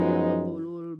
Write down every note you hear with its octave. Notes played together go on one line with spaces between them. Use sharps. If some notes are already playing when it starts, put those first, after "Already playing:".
Already playing: F#2 F3 G#3 B3 D#4